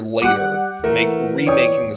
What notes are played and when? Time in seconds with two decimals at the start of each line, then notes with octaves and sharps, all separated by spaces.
0.22 G3 G4 F#5 D6
0.84 E3 A3 A#4
1.47 C#5 D5 G5 D#6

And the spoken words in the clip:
later, make remaking the